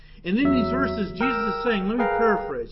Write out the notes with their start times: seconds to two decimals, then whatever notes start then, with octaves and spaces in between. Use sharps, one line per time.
0.44 E2 F#3 E5
1.21 A#4 G5 A#5 E6
1.99 G#4 A#4 B4 F5 G5 A#5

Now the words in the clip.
And in these verses, Jesus is saying, let me paraphrase.